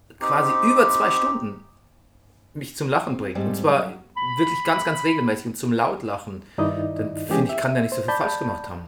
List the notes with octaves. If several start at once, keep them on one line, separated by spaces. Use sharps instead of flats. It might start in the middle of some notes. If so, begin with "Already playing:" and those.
C4 D#4 G4
C4
G#2 G3 C4 A4 D5
F#3
B5
G2 D#3 D#4 E4 D5 D#5
E3 G#3 C#4 G4 G#4
E5
C5
D5 A5 B5 G6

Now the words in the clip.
quasi über zwei Stunden mich zum Lachen bringt, und zwar wirklich ganz, ganz regelmäßig und zum Lautlachen, dann finde ich, kann der nicht so viel falsch gemacht haben.